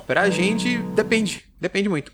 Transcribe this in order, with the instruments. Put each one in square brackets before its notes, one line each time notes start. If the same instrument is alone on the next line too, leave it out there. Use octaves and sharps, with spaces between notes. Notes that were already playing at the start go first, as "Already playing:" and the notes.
[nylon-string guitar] B2 D3 F#3 G#3 D#4 G#4